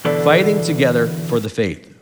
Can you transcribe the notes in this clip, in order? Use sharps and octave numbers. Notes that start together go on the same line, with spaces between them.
E2 B2 D3 A4 D5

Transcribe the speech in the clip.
fighting together for the faith,